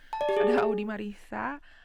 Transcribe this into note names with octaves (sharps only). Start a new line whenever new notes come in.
A5
D5
G4
G#4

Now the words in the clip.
Terus ada Audi Marisa